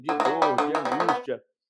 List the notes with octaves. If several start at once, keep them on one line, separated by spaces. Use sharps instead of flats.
D3
E3
F#3
G3
D3
E3
G3
F#3
A3
B3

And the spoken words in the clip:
de dor, de angústia.